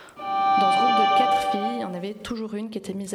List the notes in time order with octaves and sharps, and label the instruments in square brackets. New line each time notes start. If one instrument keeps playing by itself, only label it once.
[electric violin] D5 G5